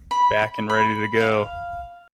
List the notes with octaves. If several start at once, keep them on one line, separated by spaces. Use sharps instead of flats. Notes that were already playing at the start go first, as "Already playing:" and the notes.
B5
B5
F5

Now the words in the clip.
back and ready to go.